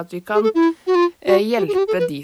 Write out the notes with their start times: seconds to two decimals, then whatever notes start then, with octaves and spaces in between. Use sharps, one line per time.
0.35 G#4
0.44 A4
0.55 E4
0.87 F#4
0.95 F4
1.27 F#4
1.58 G4
1.68 G#4
1.74 F#4
1.78 G4
1.88 A4
1.99 B4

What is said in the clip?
at vi kan eh, hjelpe de